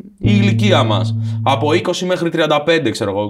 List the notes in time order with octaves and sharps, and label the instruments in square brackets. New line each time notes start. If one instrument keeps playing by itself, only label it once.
[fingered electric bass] A2 A#3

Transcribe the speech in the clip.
η ηλικία μας. Από 20 μέχρι 35, ξέρω εγώ.